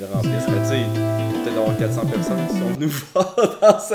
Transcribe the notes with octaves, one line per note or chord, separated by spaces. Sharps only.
A2
B2 C4 E4
A2 E4 G4
E4 G4
A3 C4
B3 D4 E4
C4 E4
A2 C4 E4
A2
B2
C3
D4
E3 C4 E4
F#3
E3 B3 D4
F#3
F#4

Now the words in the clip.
le remplissent. Mais tu sais, il va peut-être avoir 400 personnes qui sont venues voir dans ce.